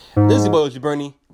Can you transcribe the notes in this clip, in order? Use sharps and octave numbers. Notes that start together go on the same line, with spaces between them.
G#2